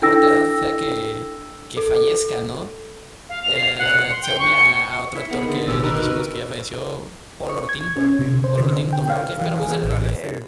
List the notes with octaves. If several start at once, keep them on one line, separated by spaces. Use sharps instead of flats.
D4 E4 A4 G5 E6 A#6
A4
F5
F7
C7
F#5
C#7
C6
G5
C#6
C#7
E4
A#3 B3 D#4 G#4 A#4
D3
D#1 G#1 B2 B3 G4 E6
D#4 A#4 B4
F#4
C#6
G#6
C#4
C3
C5
D3
G5
F5
E3
G#4
A1